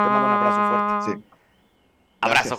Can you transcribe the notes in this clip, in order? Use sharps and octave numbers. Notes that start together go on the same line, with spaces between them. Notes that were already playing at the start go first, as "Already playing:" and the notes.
Already playing: G#3